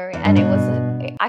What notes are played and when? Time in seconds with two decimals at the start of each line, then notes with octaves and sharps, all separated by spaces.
0.13 E2
0.25 G2
0.36 B2